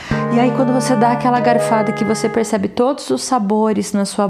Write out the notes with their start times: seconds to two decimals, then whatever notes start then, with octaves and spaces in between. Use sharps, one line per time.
0.11 D3 G#3 A3 G4 A#4 C5
0.46 D4
1.36 D#4 B4
1.58 G#4